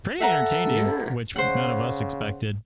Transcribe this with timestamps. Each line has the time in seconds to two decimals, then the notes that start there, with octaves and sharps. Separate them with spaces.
0.20 A4 E5 F#5 A#5
1.36 C#3 C5 F#5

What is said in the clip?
pretty entertaining, Yeah. which none of us expected.